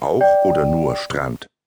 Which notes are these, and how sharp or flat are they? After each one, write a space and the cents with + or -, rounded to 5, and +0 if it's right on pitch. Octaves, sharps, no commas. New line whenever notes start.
D5 +0 G5 -5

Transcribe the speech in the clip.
auch oder nur Strand?